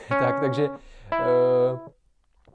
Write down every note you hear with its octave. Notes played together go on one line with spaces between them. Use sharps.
C#4
E4